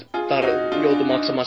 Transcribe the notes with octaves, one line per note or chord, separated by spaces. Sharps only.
F4 G#4
D#4 F#4
D4 F4
D4
D#4